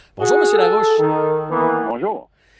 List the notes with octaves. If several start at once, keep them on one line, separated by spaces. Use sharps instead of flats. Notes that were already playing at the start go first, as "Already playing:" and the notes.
F#4 G#4
A4
D#3
E3 A#3 B3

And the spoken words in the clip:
Bonjour, Monsieur Larouche. Bonjour.